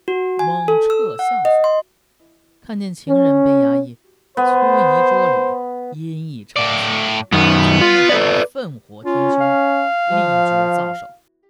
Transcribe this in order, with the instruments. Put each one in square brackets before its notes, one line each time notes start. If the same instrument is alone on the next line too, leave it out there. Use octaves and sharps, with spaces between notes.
[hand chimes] F#4
G#5
A4
E6
F#5
D#5
C6
[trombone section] C#4
[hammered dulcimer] B3 [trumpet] C5
[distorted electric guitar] A2 D5
[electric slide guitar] F#2 D#3 [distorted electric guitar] B3
[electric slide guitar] F4
A4 B4 D5
[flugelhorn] C#4 [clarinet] F4
[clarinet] F5
[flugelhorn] F3